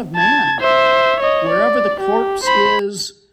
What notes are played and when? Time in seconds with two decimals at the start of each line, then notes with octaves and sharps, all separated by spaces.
0.16 A5 G#6
0.60 C5 E5
1.20 C#5 D#5
1.50 D5
2.00 G4
2.44 C5 B5